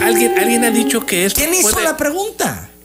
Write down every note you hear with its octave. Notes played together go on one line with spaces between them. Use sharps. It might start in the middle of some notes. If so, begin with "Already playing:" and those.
Already playing: F4 G4
F#4
D4
D4
C4 G#4
C#4